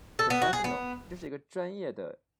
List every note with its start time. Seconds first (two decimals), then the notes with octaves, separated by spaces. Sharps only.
0.19 A4
0.30 B3
0.42 F#4
0.53 G#4
0.64 B3